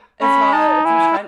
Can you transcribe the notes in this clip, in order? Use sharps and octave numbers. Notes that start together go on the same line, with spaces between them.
C#4 B5
D#4 A5
E4 G#5